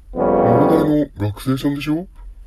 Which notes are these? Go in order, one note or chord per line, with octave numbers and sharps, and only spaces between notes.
F2 C#3 G3 B3 C#4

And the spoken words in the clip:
丸大の学生さんでしょ？